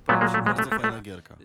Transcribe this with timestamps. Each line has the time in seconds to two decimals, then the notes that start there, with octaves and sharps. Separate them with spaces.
0.09 A#2 F#3 A3 B3
0.21 G#3 A#3
0.34 A3
0.46 G#3
0.58 A3
0.72 A3
0.84 A3